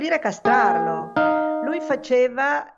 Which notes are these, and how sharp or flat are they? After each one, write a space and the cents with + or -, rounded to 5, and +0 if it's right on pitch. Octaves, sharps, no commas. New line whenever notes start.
A#3 +0 G#4 -40
D#4 -10 F5 +0